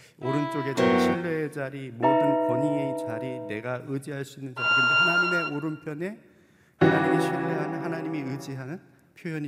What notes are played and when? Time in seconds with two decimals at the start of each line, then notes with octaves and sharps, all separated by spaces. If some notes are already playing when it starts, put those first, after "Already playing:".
0.23 E4
0.77 G2 F#3 B3 E4 A#4 C5 G5
2.03 D#4 B4 E5 A#5
4.60 F6
6.81 C#3 E3 G3 F#4 G4